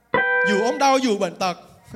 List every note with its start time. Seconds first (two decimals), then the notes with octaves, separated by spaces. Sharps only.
0.14 B4 G5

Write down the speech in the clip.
dù ốm đau dù bệnh tật